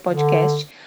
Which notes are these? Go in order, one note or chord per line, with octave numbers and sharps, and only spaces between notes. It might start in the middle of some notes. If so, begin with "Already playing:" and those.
D3